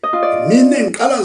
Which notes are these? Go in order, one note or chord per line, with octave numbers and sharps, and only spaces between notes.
D#5
F4
D5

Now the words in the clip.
imina engiqala